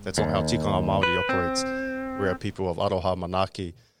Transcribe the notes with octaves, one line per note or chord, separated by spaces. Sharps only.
D#2
B4
C4